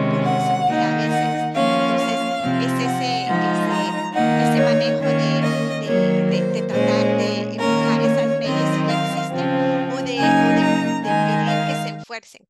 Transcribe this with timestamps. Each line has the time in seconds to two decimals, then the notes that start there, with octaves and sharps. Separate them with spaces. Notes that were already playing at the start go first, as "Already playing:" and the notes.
Already playing: C3 D#3 G#3 C#4
0.25 F#5
0.68 D#3 A#3 D#4
1.11 F#5
1.54 F3 A#3 C#4 F5
1.97 F5
2.41 C3 F3 C4
2.84 F#5
3.27 F3 G#3 D#4
3.70 A#5
4.13 D#3 A#3 D#4 F#5
4.57 C#5
4.99 D#3 A#3 C#4 C#5
5.42 D#5
5.86 D#3 F#3 A#3 C#5
6.29 C5
6.72 A#2 G#3 C#4 C5
7.58 D#3 A#3 C#4 A#4
8.01 C#5
8.44 D#3 F#3 C4 D#4 D#5
8.88 F5
9.31 C#3 F3 C4
10.17 C#3 F#3 A#3 D#4 G#5
10.60 A#5
11.03 D#3 G#3 D#4 G#5
11.47 F5